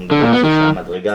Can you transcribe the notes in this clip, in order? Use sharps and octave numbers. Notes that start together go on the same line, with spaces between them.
D3
A#2
B3
D#3